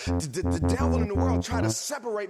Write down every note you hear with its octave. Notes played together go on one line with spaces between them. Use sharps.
F2
F2
F2
E2
F2
F2
A2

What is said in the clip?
the, the, the, devil in the world try to separate